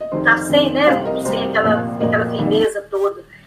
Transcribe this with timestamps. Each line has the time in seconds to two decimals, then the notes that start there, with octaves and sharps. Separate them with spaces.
0.01 D#5
0.12 F1 F2 D#3 C4 C5
0.49 F1 F2 D#3 C4
0.86 C2 C3 G3 C5 F5
1.05 A#4 D#5
1.25 C2 C3 G3 C5
1.64 A#1 A#2 A#3
2.00 A#1 A#2 A#3 A#4 D#5
2.38 F1 F2 D#3 G3 A#3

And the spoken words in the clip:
está sem, né, sem aquela, aquela firmeza toda,